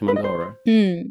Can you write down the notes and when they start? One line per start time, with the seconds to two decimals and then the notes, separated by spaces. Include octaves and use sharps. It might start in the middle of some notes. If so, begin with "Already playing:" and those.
0.08 B4
0.16 D#5
0.24 C5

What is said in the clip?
chamada Aura. Hum.